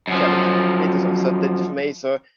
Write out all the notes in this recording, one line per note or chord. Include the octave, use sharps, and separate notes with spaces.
F#2 F3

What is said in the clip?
kärlek. Lite så. Så att det, för mig så,